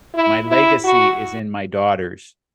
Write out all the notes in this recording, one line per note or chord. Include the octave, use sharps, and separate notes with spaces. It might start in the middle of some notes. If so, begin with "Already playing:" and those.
E4
E4
F#4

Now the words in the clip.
My legacy is in my daughters.